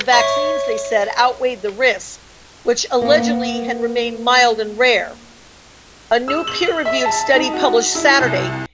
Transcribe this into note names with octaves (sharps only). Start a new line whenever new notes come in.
C#5 E5 C#6
A#3 B3
E6
F#7
E5
A5
D#4
F#4
E4
C2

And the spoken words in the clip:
vaccines, they said, outweighed the risk, which allegedly had remained mild and rare. A new peer reviewed study published Saturday